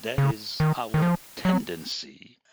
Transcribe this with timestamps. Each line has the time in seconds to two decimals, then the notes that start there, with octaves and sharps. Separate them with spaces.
0.18 C#3
0.60 D#3
0.94 D#3
1.02 F3
1.45 F#3